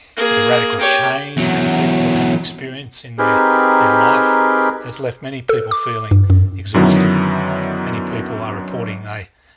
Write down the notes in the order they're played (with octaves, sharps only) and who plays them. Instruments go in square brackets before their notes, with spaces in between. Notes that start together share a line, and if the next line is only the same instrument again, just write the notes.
[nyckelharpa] A#3 G#4
G4 C#5
[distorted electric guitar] E2 F#3
[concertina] C4 D#4 G4 G#4 A#4 B4
[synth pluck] A4
D6
G2
F#2
[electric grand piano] F#2 D3 D#3 F#3 B3 E4